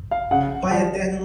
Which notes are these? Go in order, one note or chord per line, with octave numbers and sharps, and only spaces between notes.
F5
C#3 F#5
F3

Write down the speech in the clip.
Pai eterno,